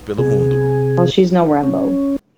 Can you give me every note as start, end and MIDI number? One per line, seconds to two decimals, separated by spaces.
0.18 1.10 48
0.18 1.10 68
1.64 2.16 61